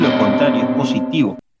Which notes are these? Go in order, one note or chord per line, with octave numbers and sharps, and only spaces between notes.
B3 C4 D4 G4 C#5 D#5